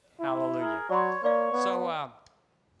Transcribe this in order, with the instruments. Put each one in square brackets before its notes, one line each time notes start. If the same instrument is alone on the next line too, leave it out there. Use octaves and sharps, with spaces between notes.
[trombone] E4
[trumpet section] G#4 A#4
[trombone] F#3 [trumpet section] C#5 [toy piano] D5 B5 C6
[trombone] A#3 [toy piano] B4 D5 F5 [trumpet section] C#5
[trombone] B3